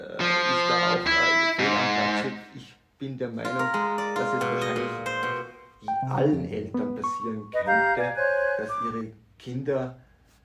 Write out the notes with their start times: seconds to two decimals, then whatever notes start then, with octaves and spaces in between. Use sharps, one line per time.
0.20 F3
1.07 E4
1.59 G#2
3.45 F4
3.59 A#4
3.74 G#3
3.98 D5
4.16 F4
4.41 B2
4.61 D#5
4.76 A#2
5.06 C5
5.23 B2
5.88 G5
6.02 C3
6.18 C#3
6.33 F2
6.51 F#2
6.74 B3
7.04 C#6
7.53 B4 D#5
7.66 G4 F5 A#5 G6
7.97 D5 G#5
8.16 C5 C#5 G#5 F#6
8.69 D6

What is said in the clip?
ist da auch fehl am Platze. Ich bin der Meinung, dass es wahrscheinlich allen Eltern passieren könnte, dass ihre Kinder